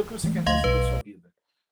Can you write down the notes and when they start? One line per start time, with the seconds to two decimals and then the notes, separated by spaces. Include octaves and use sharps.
0.24 E3 G#3 A3
0.46 D2 A3 D#5 F5 C6
0.64 B1 G3 B4